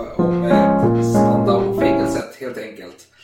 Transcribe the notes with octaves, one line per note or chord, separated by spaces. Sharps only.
F3
G#3 C#4
A#2
G#3 C#4
G3
C#4 E4